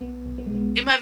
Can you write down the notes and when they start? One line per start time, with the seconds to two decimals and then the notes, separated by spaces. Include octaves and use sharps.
0.01 B1 B3
0.26 B1
0.38 B3
0.46 G#3
0.50 B2 B3